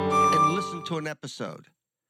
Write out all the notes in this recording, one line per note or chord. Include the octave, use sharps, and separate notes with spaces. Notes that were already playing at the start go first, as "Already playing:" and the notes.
Already playing: F#2 D3 G3
D6